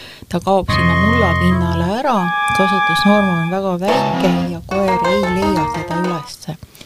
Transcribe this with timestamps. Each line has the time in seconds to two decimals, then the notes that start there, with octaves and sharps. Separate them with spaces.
0.69 F2 C3 D#5 C6 C#6
1.50 E4
2.19 G#5 D6
3.88 C#2 E3 F#3 A5
4.12 F2
4.71 F#4
4.88 A#3
5.04 C5
5.23 A4
5.42 D#4
5.57 A#3
5.74 F3
5.91 D#4
6.04 B3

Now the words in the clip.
ta kaob sinna mulla pinnale ära, kasutusnorm on väga väike ja koer ei leia seda ülesse.